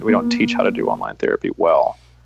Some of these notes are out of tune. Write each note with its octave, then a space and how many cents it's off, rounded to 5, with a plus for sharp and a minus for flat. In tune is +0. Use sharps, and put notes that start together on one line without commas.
A#3 +40